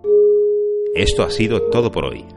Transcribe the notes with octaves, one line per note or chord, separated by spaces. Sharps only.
G#4
A#4